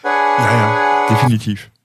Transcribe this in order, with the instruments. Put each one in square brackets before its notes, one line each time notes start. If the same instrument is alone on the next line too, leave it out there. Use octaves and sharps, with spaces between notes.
[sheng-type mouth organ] D4 G#4 B4 C#5 F#5 G#5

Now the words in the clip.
Ja, ja, definitiv.